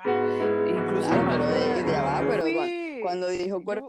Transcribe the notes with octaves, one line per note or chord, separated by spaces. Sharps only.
G#2 G#3 B3 F#4
G#2 G#3 B3 E4
G#2 E3 B3 F#4
E2 B2 F#3 C#4
G#2 F#3 B3
D2 D3 F#3 C#4 G#4
E3 G#3 C#4 G#4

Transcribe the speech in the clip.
Claro. Incluso Claro, no pero de, de yo- va, yo pero fui- cua- cuando dijo cuerpo